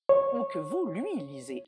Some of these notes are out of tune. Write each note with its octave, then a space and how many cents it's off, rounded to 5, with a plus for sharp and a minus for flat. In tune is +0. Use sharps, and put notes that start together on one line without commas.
C#5 -15